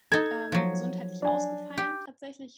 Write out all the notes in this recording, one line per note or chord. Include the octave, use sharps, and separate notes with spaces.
D#4 A4 G#6
F3 F#3
D4 G#5
G4